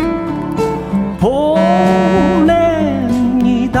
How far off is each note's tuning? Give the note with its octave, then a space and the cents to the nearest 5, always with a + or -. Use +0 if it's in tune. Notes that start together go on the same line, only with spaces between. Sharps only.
F#3 -30
F#3 +40